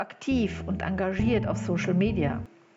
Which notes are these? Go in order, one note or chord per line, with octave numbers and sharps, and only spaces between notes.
E2
E2 A#2 G#3 A3
A2 G3 A3
C#3 G#3
C2 F#2 C3 A#3